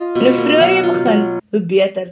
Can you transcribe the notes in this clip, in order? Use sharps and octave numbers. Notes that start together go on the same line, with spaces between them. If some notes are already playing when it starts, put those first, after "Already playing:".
Already playing: F4 D#5
B2
A#3
F#3 F#5
F4
F#3